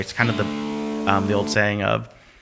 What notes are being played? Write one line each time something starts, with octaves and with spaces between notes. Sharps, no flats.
D3 A3